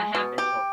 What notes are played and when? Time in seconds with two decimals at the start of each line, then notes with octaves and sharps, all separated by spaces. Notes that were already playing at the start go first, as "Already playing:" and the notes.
Already playing: G#3
0.15 B2
0.38 G4